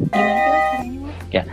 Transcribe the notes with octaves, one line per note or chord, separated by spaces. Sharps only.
C4 D#5 F5 F#5 B6